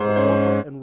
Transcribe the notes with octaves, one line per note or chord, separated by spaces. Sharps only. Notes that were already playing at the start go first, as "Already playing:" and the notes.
Already playing: G#2 C5
C#4 C5